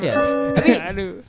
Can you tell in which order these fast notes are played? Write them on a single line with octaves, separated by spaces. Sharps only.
D5 C#4 B4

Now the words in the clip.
Iya. Tapi Aduh.